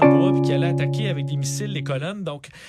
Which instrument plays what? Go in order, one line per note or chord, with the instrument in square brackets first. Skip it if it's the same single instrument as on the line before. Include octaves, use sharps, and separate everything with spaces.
[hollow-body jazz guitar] C#3 A#3 C#4 F4 D5 A5